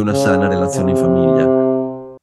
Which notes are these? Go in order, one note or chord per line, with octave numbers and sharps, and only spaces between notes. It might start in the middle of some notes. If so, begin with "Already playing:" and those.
C#3
C3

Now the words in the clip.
una sana relazione in famiglia.